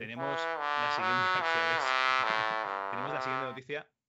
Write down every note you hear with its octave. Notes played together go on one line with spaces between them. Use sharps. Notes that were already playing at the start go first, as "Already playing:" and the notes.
E3
D3
F#3
E3
C3
A2
G2
C3